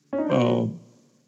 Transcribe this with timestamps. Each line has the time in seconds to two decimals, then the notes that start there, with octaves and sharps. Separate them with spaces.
0.13 C#4
0.18 D#4
0.24 D4
0.30 C5
0.35 F#4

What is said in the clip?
uh,